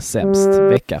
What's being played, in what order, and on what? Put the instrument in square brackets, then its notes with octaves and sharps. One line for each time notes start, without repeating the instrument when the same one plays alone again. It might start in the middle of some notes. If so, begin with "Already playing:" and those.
[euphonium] G3